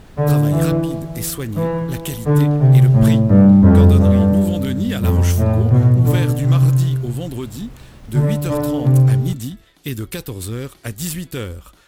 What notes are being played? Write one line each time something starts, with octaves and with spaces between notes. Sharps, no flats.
D3
E3
E3
D3
C3
A2
G2
F2
G2
F2
A2
B2
D3
C3
D3
D3
C3